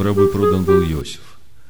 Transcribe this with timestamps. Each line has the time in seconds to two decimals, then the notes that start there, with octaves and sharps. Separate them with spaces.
0.17 G4
0.42 G#4
0.68 G4